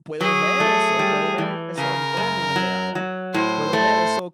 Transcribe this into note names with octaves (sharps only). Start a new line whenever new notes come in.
F#3 G#4
A3
G3
E3
C#3 A#4
F#2
F#3
F#3
A2 C5
A3